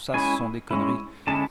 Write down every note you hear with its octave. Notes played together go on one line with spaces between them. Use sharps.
G#3 C#4 E4 G#5
G#3 C#4 E4
D3 G#3 C#4 E4 A5